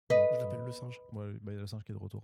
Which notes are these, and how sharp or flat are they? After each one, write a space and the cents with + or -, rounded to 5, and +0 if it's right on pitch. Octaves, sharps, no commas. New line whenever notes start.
B4 +0 D#5 +0